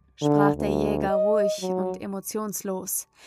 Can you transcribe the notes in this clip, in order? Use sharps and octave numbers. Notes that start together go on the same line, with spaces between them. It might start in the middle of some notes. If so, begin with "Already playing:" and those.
D3
D2
D#5
F#3